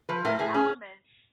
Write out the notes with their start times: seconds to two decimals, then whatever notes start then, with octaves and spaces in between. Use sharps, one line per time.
0.09 F3 B4
0.25 A2 A#4
0.39 A2 G#4
0.54 C#4 G#4